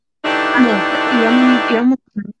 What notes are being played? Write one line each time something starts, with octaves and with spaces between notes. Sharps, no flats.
D3 E3 A3 D4 D#4 G4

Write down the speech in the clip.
no, íbamos, íbamos